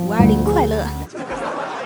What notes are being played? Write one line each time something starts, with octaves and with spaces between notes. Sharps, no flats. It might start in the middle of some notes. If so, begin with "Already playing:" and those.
Already playing: F3
D2
G#4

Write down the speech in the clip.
五二零快乐！